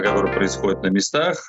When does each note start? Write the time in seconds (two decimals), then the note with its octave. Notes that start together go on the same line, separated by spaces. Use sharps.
0.05 C2 C3 F3 G4 C5
0.26 G4
0.32 F4 A#4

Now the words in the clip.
которые происходят на местах.